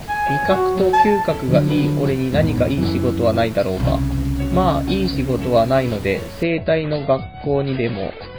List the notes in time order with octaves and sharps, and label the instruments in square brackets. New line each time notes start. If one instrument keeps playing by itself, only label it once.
[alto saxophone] G#5
F#4
F#3
A5
[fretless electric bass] D3 F3 F#3
A#1 E2 G#2
F#2 E3
[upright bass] C2 C#3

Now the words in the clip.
味覚と嗅覚がいい俺に何かいい仕事はないだろうか。まあ、いい仕事はないので、生体の学校にでも